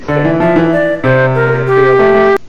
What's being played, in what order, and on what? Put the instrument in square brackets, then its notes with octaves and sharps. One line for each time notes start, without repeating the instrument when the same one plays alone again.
[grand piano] D3 [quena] D5
[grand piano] E3
[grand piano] F3 [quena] E5
[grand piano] E3
[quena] D5
[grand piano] C3 [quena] C5
[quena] A#4
G4
[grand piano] A3
A3